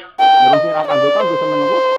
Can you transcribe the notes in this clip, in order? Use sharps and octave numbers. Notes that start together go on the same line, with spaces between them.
G5
D#5
D5
C5